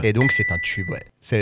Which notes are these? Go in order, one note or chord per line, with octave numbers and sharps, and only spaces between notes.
B6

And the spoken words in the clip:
Et donc c'est un tube, ouais.